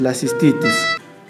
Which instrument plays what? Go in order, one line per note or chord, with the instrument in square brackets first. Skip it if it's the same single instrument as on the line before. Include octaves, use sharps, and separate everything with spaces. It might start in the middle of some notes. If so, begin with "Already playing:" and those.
[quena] A#4
[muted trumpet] E5